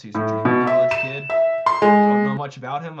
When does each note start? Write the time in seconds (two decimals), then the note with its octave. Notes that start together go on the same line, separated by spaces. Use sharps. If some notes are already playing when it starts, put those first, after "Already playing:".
0.15 A2
0.45 B2
0.67 E5
0.91 E7
1.30 E5
1.66 C6
1.82 G#3